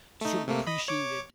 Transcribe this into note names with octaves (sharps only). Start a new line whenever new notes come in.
A3 D#4
C3 A3 A#3
D#5 B5
C#5 D6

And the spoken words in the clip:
to sort of appreciate it